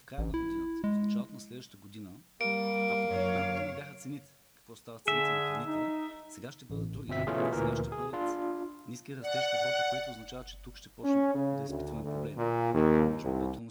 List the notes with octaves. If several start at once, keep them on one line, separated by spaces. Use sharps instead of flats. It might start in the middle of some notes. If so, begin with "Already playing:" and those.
A1
E4
G#3
G3 A#3 D7
F#2 C#5 F5
D3 G#4 E5
D#4
A1
G1 B2 C4 E5 B6
B2 E3 A3 C#4 F4 G#4
D2 A#2 E3 A#4
G#4
D4 F4
D5 F#5
C#4
C#3
D2
D2
A#2
D#2
C2